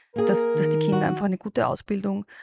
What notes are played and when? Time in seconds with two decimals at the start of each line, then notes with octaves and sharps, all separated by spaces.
0.16 A#3 G#4 A#4
0.55 D#3
0.92 F#4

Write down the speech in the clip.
dass, dass die Kinder einfach eine gute Ausbildung